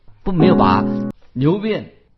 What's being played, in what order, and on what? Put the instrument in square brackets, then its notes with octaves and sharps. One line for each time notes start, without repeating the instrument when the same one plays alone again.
[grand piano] B2 G#3 C#4 F#4